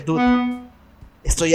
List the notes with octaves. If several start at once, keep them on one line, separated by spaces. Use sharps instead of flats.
B3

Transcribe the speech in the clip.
dude, estoy